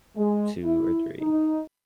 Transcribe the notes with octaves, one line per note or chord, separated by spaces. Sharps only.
G#3
E4
D#4